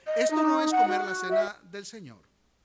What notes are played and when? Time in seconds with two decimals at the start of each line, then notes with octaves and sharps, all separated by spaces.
0.07 D#5
0.31 D#4
0.72 F#5
0.88 F#4
1.31 E5